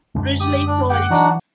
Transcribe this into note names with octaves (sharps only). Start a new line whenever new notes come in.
F#2 D3 G#3
G4 D#6
D4
G4 F#5 G5
E3 F#3 D4 D#4 F#4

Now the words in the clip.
para os leitores,